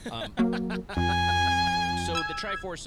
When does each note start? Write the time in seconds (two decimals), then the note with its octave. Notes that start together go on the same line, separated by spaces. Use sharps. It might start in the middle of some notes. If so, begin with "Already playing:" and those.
0.39 F#3 A#3
0.97 F2 G#5
2.15 E6 G#6